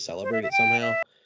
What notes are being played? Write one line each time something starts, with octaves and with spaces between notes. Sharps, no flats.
C5
E5
E5
G5
E5